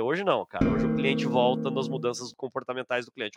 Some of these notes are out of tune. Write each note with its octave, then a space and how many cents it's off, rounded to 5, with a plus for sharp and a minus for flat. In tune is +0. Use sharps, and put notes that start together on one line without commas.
D#3 +25 A3 +45 C4 +0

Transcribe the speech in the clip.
Hoje não, cara. Hoje o cliente volta nas mudanças comportamentais do cliente.